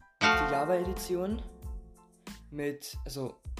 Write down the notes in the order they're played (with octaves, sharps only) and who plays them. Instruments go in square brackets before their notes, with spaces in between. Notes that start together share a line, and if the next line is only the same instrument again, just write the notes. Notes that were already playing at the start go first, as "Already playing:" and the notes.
[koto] F3 A3 F#4 F5